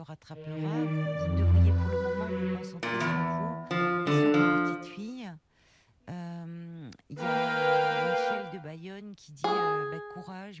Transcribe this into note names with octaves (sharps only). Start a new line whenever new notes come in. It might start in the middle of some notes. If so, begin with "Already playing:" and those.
D#3
D5
F2
B4
F#3
A#2
E2
F3
D3
F3
A#3 B4 F5 G5
G#4